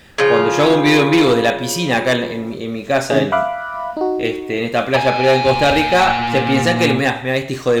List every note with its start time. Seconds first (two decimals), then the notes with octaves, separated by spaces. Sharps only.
0.18 C#3 F3 F4
3.10 C3 D#3 C#4 G#4
3.32 E5 F5 B5 D6 F#6
3.97 D#4 F#4
4.94 A#2 G#5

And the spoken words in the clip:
cuando yo hago un video en vivo de la piscina acá en, en en mi casa en, este, en esta playa privada en Costa Rica, se piensan que mira, este hijo de